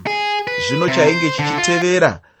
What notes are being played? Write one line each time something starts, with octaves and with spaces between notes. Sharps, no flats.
G#4
B4
C3
C5
D3
F4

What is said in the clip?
Zvino chainge chichitevera